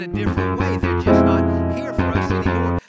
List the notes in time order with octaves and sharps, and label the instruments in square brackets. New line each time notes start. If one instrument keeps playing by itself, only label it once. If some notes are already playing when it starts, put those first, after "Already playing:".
Already playing: [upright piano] F3
[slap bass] G#2
F2
F#2
F#2
F2
[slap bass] F2 [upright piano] B2 G#3 C4 E4
[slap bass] F2
F#2
F#2
F2